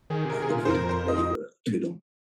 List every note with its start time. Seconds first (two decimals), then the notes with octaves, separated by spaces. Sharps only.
0.10 D#3 G#4
0.25 C3 A#4
0.40 C3 G#4
0.49 A#2 F4
0.65 C5
0.69 F2 A#4
0.89 C5
1.08 D#5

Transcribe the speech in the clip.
啊，有非常大的一个推动